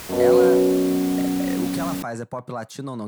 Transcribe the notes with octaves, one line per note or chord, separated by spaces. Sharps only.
F#2 B2